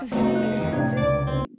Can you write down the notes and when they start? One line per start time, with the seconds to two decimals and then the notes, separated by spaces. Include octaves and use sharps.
0.12 F1 A3 B3 C4 D#4 F#4
0.35 F#6
0.59 F2 D#3 E3
0.73 A2 C3 D4 G#6
0.97 C#2 D5
1.27 C4